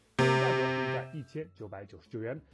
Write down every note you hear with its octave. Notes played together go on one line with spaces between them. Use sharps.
C3